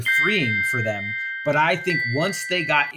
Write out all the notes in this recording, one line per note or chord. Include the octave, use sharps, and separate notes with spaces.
G6 A#6 C7 G7
B6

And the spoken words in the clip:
freeing for them. But I think once they got